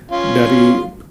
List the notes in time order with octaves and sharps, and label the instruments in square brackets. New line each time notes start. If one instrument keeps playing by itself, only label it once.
[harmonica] C#4 F4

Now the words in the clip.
dari